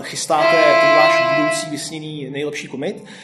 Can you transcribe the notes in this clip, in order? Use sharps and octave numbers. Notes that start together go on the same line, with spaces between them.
E4 F4